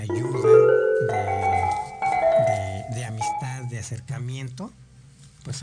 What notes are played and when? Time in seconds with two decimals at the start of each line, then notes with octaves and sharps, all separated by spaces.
0.10 F4
0.25 F#4
0.34 G4
0.44 A4
0.54 B4
0.68 C5
1.09 F5
1.13 F#5
1.27 G5
1.43 G5
1.53 F#5
1.63 G#5
2.02 G5
2.12 F#5
2.22 E5
2.32 F5
2.47 F#5
3.21 G#5